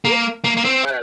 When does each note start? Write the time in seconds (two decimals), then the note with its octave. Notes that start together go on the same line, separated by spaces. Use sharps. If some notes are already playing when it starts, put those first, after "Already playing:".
0.05 A#3
0.44 A#3
0.57 A#3
0.65 C4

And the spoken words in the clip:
top para